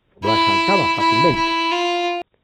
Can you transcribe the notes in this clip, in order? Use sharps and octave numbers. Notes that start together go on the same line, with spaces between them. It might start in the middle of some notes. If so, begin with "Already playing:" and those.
E4
E4
E4
F4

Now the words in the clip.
lo asaltaba fácilmente.